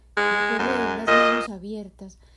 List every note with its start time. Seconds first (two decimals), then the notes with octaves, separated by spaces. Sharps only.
0.17 G#3
0.59 F#2
1.08 A#2 D#5